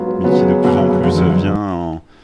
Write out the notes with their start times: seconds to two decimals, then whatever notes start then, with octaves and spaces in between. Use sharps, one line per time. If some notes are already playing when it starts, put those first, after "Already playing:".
Already playing: G#2 F#3 B3 F4
0.24 C#3 F#3 B3
0.63 B2 D3
0.77 C#3
0.90 F#2
1.03 F2 D3 G#3 B3 F#4
1.17 F2
1.29 F#2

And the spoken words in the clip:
mais qui de plus en plus vient